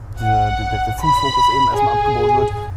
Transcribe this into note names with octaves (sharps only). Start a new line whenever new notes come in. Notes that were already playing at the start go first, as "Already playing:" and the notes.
F#5
B5
G#4